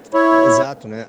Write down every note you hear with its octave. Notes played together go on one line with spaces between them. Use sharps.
E4 C#5